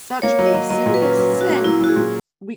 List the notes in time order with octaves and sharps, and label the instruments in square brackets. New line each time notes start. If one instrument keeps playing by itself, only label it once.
[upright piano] A#3 [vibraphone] C#5
[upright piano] F#3
[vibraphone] D#5
[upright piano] F#3
[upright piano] F#3 [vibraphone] D#5
[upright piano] A#2
[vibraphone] B4
[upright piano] C#4
[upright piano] F#3 [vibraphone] B4
[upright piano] F#3
[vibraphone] F#4
[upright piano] A#3
[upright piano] F#3 [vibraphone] E4
[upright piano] F#3 [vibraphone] F#4
[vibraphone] G#4
[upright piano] A#2